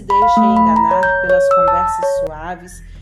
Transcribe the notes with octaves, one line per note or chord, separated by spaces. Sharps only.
B5
F5
A3
B5
A#5
C#5
G6
C#5
E6
A5
C#5